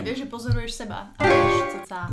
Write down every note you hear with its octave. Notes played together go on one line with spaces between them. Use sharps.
D4 F4 G4 C#5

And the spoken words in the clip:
vieš, že pozoruješ seba a vieš, co sa...